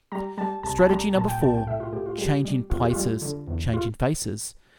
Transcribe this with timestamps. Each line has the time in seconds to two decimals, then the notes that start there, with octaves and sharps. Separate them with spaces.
0.12 G3 A#5
0.38 G3 A5
0.63 C2 A5
0.79 A5
0.90 G3 A#5
1.15 A#2 A5
1.28 G5
1.42 C2 A5
1.54 G5
1.66 A2 E5
1.80 F4
1.92 A2 G4
2.06 F4
2.18 G3 G4
2.45 G3
2.70 E2 F4
2.81 G4
2.90 F4
2.96 G3
3.22 D3
3.48 E2
3.74 F4